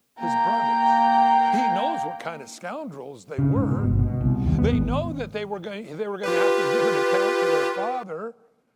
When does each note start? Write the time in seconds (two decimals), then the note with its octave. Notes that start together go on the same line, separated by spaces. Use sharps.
0.20 A#3 G5 A#5
3.39 C#3
3.56 G#2
3.71 B2
3.83 G1
3.99 B2
4.21 C2
4.46 D#2
4.58 B3
4.71 G#1
6.23 F4 G4 B4